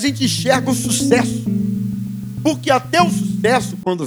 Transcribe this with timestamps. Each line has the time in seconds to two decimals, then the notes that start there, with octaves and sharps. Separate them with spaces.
0.08 A2
0.23 E3
0.38 E3
0.54 A#2 A#3 C4
0.69 A#2 A3 B3
0.85 A#2 A#3 C4
1.00 A#2 B3 C#4
1.15 A#2 A3 B3
1.31 A#2
1.46 A#2 G3 A3
1.62 A#2
1.76 B2
1.93 B2
2.07 B2
2.23 B2
2.37 B2
2.53 B2
2.69 B2
2.85 B2
2.99 B2 F#3 G#3
3.14 B2
3.30 B2
3.45 B2
3.61 B2